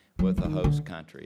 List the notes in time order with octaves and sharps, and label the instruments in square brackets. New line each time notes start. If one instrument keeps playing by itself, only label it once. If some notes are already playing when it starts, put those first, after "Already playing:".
[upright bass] F#3
E3
D#3
D3